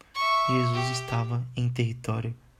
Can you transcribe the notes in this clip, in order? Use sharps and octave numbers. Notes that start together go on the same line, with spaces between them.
E5 C#6
G4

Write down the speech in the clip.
Jesus estava em território